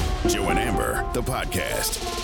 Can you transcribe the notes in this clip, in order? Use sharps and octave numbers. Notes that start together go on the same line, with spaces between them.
F4
G4
G4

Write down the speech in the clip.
Joe and Amber, the podcast.